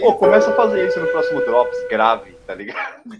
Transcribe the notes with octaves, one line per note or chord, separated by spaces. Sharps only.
G#4 B4 C#5 A5